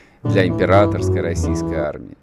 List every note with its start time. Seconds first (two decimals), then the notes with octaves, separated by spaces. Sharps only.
0.24 A2 D3
0.49 E3
0.61 G2
0.73 E3
0.98 F#2 F#3
1.36 E2
1.43 D3
1.48 E3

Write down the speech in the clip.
для императорской российской армии.